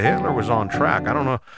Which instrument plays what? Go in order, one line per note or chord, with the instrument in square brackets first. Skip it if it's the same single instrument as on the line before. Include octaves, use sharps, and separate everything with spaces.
[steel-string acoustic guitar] F2 D3 F#3 B3 D4 [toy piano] G5
[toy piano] F#5
F5
[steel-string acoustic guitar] F2 D3 F#3 B3 D4 [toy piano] F#5
[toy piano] C5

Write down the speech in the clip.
Hitler was on track. I don't know